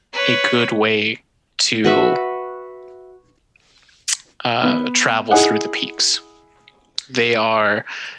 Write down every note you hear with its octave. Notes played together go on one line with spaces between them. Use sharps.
B4 C#5
F#4 B4 E5
B3
E4 G#4 D#5 F#5